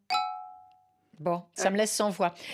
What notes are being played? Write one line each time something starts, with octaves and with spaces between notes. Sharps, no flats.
F#5 G#5 E6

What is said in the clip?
Bon, ça me laisse sans voix.